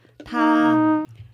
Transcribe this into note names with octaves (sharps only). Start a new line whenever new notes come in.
D#4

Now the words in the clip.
他嗯、